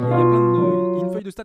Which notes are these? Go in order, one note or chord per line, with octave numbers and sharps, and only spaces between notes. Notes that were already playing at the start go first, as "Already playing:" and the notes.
Already playing: B2
F4
F#3